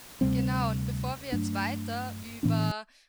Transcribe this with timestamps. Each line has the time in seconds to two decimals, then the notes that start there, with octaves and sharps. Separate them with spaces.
0.21 D2 C3 G3 C4
1.32 G2 F#3 A3 D4
2.43 A2 E3 B3 D4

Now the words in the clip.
Genau, und bevor wir jetzt weiter über